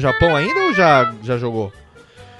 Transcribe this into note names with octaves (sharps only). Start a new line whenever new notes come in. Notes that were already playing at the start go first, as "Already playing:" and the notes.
A4
A4
B4
A#4
C5
C#5
D5
D#5
F5
E5